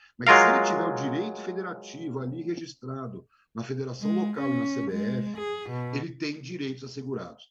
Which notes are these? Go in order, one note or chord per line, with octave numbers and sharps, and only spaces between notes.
F#3 G#3 F4 A#4 F5
G#3
C#4
G#3
G#4
B2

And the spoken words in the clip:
Mas se ele tiver o direito federativo ali registrado na federação local e na CBF, ele tem direitos assegurados.